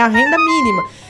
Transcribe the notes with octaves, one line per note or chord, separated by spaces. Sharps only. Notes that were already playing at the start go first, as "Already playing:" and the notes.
A#5
A5
D#6
C6